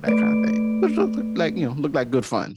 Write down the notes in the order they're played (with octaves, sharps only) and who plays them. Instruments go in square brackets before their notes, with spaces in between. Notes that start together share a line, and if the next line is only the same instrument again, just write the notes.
[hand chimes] A3 B4 D5 D7